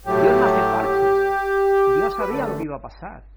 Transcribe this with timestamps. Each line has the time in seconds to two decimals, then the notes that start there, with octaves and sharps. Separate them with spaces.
0.05 A2 F#3 A3 G4
2.21 B4
2.29 F#2 D3 A3 A4